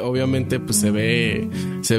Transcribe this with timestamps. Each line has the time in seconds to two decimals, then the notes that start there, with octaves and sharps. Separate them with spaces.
0.16 G2 A3
0.43 D#3 F#3
0.71 G2 G#3
0.98 E3
1.26 F#2 A3
1.52 C#3 F#3